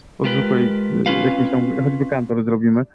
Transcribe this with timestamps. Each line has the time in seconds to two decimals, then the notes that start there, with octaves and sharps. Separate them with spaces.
0.24 G#3 F4 G4 A#4 B4
1.06 C4 C#4 F4 B4 F5